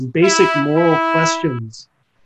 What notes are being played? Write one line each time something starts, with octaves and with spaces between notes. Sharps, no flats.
E4
E4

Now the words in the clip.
and basic moral questions.